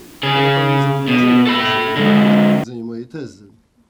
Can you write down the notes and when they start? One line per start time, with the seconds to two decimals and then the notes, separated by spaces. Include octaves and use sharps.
0.23 C#3 G#4
1.08 B2
1.47 A4 B5
1.96 D3 G#3